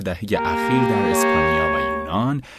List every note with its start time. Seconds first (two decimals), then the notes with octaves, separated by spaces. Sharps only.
0.35 A#3 G4 A#4
1.13 C#5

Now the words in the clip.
دهه اخیر در اسپانیا و یونان